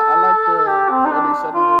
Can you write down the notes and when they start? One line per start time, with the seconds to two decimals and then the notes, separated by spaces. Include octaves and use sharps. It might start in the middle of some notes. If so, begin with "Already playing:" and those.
Already playing: A4
0.57 A4
0.68 G4
0.90 C4
1.05 D#4
1.12 D4
1.54 F4